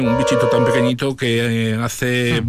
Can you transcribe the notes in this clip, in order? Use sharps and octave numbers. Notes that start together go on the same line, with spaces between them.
A#4 B4 C#5 D5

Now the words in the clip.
un bichito tan pequeñito que eh, hace hmm.